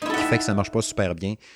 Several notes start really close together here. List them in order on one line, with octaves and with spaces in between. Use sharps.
D#4 E4 A4 F#5 E5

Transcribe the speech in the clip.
qui fait que ça ne marche pas super bien.